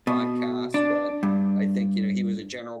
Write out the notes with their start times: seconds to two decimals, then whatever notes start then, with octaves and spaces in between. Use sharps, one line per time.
0.07 B2
0.74 D4
1.23 G2